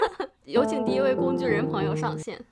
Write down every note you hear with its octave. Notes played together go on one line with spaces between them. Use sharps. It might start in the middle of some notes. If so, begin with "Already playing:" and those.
A3
G3
F3
D#3
D#3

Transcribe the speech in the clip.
有请第一位工具人朋友上线。